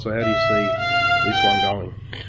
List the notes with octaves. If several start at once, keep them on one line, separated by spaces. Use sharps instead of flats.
E5
F5
G5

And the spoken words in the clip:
So how do you see this one going?